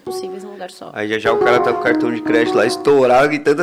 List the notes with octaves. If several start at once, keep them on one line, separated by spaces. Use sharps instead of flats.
F#4
G#4
F#4
F4
F4
D#4
D#4
F#4
F4